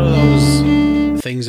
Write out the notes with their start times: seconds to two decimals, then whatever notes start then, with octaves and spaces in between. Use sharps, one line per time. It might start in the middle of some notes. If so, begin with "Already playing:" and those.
Already playing: C#2 C#3 F#3 A3
0.14 D4
0.64 D4